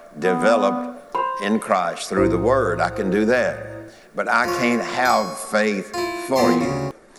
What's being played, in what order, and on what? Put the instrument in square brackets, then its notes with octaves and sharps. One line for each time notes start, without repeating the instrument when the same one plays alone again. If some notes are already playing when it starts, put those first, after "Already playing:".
[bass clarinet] B3
[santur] C5 [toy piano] B5
[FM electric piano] B1 A2 E4 C5 A#5 D#6
[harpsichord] F3 C#5
G#5 C#6
E4 F4
A#2 E3 B3 G4 C5 C6
D2 C#3